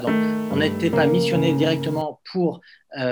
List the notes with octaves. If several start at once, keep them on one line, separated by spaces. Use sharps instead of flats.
D#3 A3
G2
C#3 A#3
C#3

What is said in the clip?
Donc, on n'était pas missionné directement pour